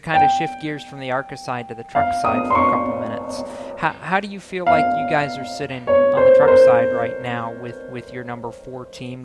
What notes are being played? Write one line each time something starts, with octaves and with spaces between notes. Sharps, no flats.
G5
F5
D#6
C6
C#6
F5
C#5
C5
A#4
C5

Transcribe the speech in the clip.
kind of shift gears from the ARCA side to the truck side for a couple minutes? How how do you feel like you guys are sitting on the truck side right now with, with your number four team